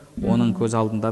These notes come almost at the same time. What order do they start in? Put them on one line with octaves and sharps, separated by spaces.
A3 G3 F#3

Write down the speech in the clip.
оның көз алдында